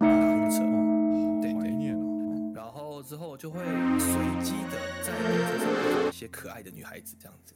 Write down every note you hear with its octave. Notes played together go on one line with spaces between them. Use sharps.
A3 D#4 E5 C#7
F2 C4 D#4
C#5 F#6 A#6
F3 A3 A#3 A4 A#4 G6
C4 D4 F#4 G#4 A4 C5